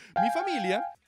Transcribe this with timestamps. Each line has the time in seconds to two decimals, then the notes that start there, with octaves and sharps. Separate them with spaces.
0.16 F5 G5 G#5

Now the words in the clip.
mi familia.